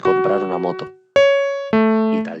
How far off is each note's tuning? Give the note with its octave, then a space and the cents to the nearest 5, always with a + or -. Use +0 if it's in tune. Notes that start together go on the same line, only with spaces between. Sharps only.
F#4 +20
C#5 +5
A3 +0